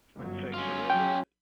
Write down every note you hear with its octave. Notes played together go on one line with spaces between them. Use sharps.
G1 F#2 F#3
C#4 F4
F#3 G5